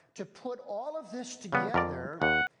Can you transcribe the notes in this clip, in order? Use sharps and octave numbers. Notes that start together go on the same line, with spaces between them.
C#3 G3 B3
F2 A#4 D5
D#2 F#5